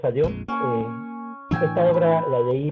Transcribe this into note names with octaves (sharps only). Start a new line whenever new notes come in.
A#1 F2 G#3
A#3 C#4 G#5 C#6
A2 E3 D4 G5 G#5 E6
B4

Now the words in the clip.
salió, eh, esta obra la leí